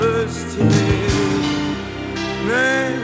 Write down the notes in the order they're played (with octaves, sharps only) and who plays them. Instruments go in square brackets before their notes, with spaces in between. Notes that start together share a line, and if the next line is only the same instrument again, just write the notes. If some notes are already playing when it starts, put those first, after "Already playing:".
Already playing: [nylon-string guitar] B2
[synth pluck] A2 E3 A3 D4 [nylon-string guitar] D#3
[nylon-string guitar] D3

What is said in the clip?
peut se tirer. Mais